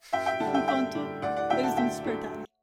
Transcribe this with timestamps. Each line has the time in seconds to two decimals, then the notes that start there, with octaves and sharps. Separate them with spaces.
0.13 F#2 E5 G5
0.26 E5 G5
0.40 D3 F#5 A5
0.46 G3
0.54 E5 G5
0.68 F#2 E5 G5
0.95 D3 G3
1.22 D2 D5 F#5
1.36 D5 F#5
1.50 D3 F#3 A3 E5 G5
1.63 F#5 A5
1.77 D2 E5 G5
2.04 D3 F#3 A3